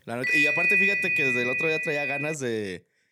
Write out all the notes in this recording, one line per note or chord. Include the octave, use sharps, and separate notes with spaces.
B6 D#7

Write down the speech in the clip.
La neta. Y aparte, fíjate que desde el otro día traía ganas de,